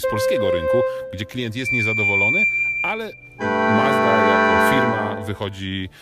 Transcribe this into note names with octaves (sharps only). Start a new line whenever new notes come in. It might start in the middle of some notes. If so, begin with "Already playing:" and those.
C5
D7
G2 A3 B4 G5 B5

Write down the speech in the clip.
z polskiego rynku, gdzie klient jest niezadowolony, ale Mazda jako firma wychodzi